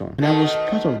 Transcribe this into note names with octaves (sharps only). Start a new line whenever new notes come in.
B2 D#3 A3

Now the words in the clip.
on, and I was part of